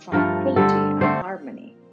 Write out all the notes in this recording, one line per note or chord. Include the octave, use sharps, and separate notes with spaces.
G2 F3 A3 A#4
D3 G3 C4 A4
D3 A3 C4 C5